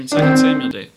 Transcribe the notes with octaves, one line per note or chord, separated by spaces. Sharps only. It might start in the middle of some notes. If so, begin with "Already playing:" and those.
D4
D#3
C4